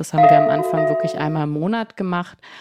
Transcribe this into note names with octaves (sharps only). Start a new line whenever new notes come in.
F5
A4 E5
A4
F#4
A4 E5